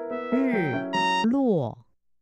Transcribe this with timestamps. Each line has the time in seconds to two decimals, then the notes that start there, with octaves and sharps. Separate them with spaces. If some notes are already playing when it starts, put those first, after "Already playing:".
Already playing: B3 E4 A#4
0.11 B3 E5
0.32 E4 A#4
0.52 F#3 G5
0.73 C#4 E4
0.94 F#3 A#5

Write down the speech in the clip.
日落，